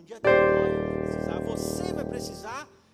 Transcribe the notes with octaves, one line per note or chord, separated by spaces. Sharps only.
D#1 G4 C5 D5